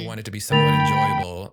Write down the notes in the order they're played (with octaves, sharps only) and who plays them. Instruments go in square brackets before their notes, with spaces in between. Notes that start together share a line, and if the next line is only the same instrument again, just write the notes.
[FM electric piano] D3 A3 [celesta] A#4 A6 F7 [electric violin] G5 [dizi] B5